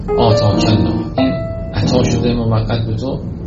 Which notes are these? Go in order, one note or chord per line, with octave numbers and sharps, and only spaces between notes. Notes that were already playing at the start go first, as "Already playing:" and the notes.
G#4
D5
A2 F3 A#3 D#4
E5
D#2 D#3 G3 A#3 C#4